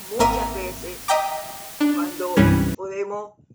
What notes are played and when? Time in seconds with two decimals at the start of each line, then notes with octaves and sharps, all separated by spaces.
0.19 G#1 A#3 A#4 E5 D#7
1.08 D#5 E5 G5 A#5 D6
1.81 D4
2.37 C2 G2 E3 G3 C#4